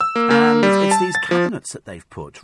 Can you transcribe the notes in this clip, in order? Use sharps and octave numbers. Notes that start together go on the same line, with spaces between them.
E6
A#3
A#3
G3
A5
A6
F3